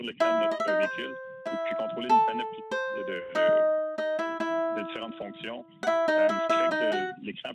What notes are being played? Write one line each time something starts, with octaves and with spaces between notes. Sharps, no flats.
E4 E5
D#5
E5
D#4 D#5
C5
E4 E5
A4
C5
D#4 D#5
D#4 D#5
E4 E5
E4 E5
F#5
E4 E5
D#4 D#5
E4 E5
E4 E5
D#4 D#5
F#4 F#5